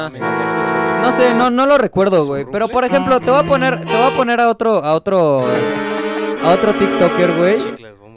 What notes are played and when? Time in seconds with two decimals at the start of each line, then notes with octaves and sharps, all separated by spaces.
0.21 E3 A3 E4 F#4 A#4
2.87 F#3
3.20 E3 F4
3.87 A#3 G4
5.41 G#3 D4 D#4 A4
6.38 D3 A#3 C#4 G4 E5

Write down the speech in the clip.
mal no este recuerdo. No sé, no, no lo recuerdo, ¿este es su güey. Pero por ejemplo, te voy a poner, te voy a poner a otro, a otro, a otro TikToker, güey.